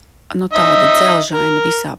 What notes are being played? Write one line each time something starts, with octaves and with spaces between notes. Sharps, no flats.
D#4 D#5 E5
A#4